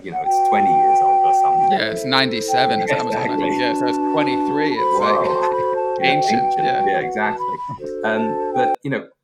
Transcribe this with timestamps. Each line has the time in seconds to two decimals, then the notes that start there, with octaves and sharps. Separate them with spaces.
0.13 F#5
0.23 F#4 B4 G5
1.74 E4 A4 C5 E5
2.50 G5
2.87 A5
3.25 D4 F#4 B4
4.71 A5
4.76 F#4 A4 C5 B5
5.00 C6
5.26 C6
5.41 A5
5.51 B5
5.76 A5
6.01 G5
6.26 F#4 B4
7.02 F#5
7.21 A5
7.39 B5
7.59 B5
7.78 D4 F#4 A4 C5
8.15 A5
8.53 G5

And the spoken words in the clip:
You know, it's 20 years old or something. Yeah, it's 97. It's yeah, Amazon. Exactly. Yeah, so it's 23. It's wow. like know, ancient. ancient. Yeah. yeah, exactly. Um, but, you know,